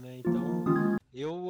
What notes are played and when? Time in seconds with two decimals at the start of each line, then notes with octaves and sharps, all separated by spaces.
0.25 F3 A#3 F4
0.66 D#3 G#3 C#4 F4 D#6
0.76 G#6